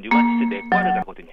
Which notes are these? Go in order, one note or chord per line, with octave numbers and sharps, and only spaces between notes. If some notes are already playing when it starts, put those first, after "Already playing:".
A#3
F#3